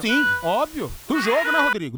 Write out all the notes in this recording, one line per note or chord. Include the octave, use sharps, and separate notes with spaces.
B4
F#4
G#4
A#4
B4